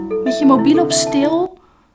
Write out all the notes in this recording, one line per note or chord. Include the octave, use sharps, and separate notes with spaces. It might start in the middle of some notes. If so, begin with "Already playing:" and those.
Already playing: G2 F#3 E4
A4
E5
E3 A5
C3 E4
D3 A4
E5
A5
E4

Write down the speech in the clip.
Met je mobiel op stil,